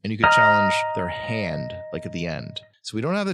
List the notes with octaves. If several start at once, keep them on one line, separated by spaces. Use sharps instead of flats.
D#5 A#5 D#6 F6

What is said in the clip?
and you could challenge their hand like at the end so we don't have the